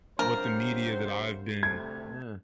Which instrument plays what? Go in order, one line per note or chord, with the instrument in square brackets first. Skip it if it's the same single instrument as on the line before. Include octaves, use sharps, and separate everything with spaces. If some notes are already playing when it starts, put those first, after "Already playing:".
[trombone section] C3 F#3 C5 [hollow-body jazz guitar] G3 A#3 D4 [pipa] A#4
[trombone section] D2 C3 A3 [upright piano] G#6